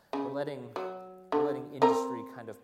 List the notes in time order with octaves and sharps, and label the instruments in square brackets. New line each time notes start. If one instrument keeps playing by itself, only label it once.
[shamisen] C#3
F#3
D3
C4 A#4 A#5